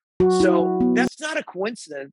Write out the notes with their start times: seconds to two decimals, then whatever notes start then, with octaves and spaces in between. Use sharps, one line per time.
0.20 F#3 F#4
0.40 E4
0.60 E4
0.81 B3